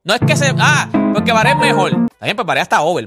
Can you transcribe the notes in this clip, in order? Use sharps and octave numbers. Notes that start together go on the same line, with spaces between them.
A2 C#3 E3 F3 A3
G#3 C4 D#4 E4
F#2 F3 A3
D2 F3 E5 A#5
D3 A3 A#4 C5 A#5
F3 A#3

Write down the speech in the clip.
No es que se. Ah, porque Varea es mejor. Está bien, pues Varea está over.